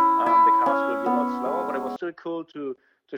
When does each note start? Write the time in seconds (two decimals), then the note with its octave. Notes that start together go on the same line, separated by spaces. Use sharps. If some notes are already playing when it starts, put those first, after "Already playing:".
Already playing: C#4 E4
0.26 E4
0.66 C#4
1.06 B3
1.46 G#3